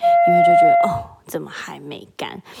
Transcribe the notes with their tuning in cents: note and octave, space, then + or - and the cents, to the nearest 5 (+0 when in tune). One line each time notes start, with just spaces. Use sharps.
F5 -25